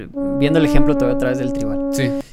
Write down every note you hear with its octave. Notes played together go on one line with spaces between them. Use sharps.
C#4
D4
C#4